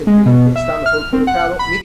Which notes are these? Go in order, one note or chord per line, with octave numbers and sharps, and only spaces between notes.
G#3
B2
E5
F6
C4
F#5
B5